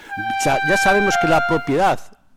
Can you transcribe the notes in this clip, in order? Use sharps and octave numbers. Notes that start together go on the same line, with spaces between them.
G5
F5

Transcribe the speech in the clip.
Ya, sabemos que la propiedad